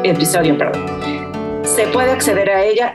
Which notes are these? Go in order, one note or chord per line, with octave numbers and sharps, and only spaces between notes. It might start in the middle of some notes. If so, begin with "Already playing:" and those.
Already playing: F#3 B3 A4 D5
D3
D3
F#2 E5
D5
D4 E5
A3
F#3 D5
C5
D5
F#2
D4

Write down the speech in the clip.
episodio perdón. ¿Se puede acceder a ella?